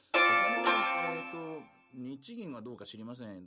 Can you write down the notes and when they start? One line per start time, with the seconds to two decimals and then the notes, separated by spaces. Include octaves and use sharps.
0.14 C4 F4 A4 D5
0.64 C4 F4 A4 D5